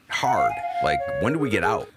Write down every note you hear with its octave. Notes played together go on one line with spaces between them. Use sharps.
F#5
F5
G#5
F5
F#5
F5
C#5
A#4
G#4
A#4
G#4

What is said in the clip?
hard. Like, when do we get out?